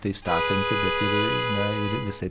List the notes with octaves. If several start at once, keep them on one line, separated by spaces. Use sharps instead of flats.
G#4 B4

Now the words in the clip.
tai statantį, bet ir, na, ir visai